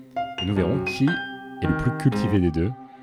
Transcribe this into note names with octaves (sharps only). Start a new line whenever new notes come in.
F5
F7
F#2
D#7
G6
D#3
G#2